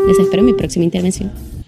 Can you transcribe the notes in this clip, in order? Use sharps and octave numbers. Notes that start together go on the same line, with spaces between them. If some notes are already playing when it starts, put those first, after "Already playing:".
Already playing: G4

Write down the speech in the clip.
Les espero en mi próxima intervención.